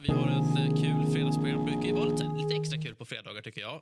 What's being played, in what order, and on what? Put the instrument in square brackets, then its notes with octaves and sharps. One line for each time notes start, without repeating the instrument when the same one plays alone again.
[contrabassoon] A#1 [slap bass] C3 [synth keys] D#3 [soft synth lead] G#4